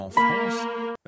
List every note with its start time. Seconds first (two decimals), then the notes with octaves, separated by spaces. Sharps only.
0.17 A#3 B5